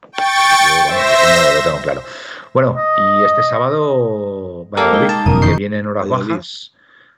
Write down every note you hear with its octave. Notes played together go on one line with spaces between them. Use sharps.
G5 C#6 A6
C5 E5 E6 A#6
D#5
A#3 G4 A4 A#4
G#3 D#4 G5
A5
F1 F#2 B2 A#4 D#6
D#3 C#6 G6 C7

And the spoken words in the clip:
Yo, vamos, lo tengo, lo tengo claro. Bueno, y este sábado Valladolid, que viene en horas bajas.